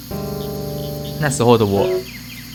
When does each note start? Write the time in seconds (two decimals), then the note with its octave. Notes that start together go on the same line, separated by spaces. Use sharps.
0.11 D2 G#2 D3 G3 G#3
1.76 C#3 F#3 F#4 B4 C#5 E5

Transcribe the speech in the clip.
那时候的我